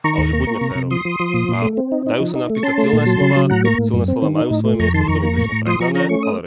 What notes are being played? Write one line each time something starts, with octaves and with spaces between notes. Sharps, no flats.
D#3 A#5 C#6
D#2
A#3
A#3
C3
C3
F3 C6 D#6
F3
F3
A#2
A#2
A3
C4
D#4
D#4
F3
D#4
A3
C#6
C#4 A5 C6
A3
A#2
F#3
C#3
F#3
A2 F#5 A#5
A#3 A#5 C#6
A2
F#2
C4
D#3
D#4
A2
A3
F2 A#5 C#6
D#3 A5 C6
F2 A#5 C#6
A#3
A2
A2
F3 C6 D#6
F3 A#5 C#6
C#4 A#5 C#6
A3 C#6
D#6